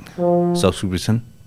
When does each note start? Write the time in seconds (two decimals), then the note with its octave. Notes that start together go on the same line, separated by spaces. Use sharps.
0.18 F3